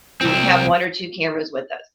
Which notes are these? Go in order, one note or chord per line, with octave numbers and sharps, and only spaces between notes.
C2 C4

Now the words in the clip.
do we have one or two cameras with us.